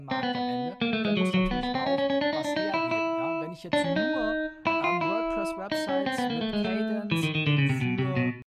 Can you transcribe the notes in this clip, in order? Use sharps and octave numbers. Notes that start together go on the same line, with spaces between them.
C4
B3
B3
A#3
A3
G#3
F#3
F#3
B3
B3
C4
C#4
C#4
C#4
D4
D#4
D4
D#4
E4
E4
D4
C#4
D#4
E4
F4
E4
D#4
C#4
C4
B3
A#3
A3
G#3
A3
E3
D#3
D#3
D3
C#3
C3
B2
C3
B2